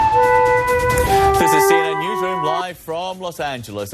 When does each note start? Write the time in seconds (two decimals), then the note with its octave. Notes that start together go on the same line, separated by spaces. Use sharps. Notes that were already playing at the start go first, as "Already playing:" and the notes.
Already playing: A5
0.12 B4
1.08 G4 G5
1.34 G5
1.39 A5
1.70 B5
2.03 F#4